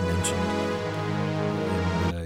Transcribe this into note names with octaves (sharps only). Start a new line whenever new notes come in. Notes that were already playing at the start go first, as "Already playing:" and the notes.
Already playing: F#2 E3 G#3 B4
G#4
G#2 D#3 G#3
F#2 E3 G#3 A#4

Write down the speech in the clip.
mentioned. And uh,